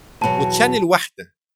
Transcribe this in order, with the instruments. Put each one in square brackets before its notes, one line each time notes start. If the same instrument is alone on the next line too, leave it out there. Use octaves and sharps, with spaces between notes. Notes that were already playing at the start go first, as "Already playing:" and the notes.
[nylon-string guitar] E2 B2 F#3 [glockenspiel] A5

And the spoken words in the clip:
و channel واحدة